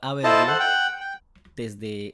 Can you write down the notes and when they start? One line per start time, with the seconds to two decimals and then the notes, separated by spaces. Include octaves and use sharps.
0.24 E4 F4 A4 C5 D#5 A5
0.48 A4 C5 F#5
0.60 F#5 G5
1.01 G5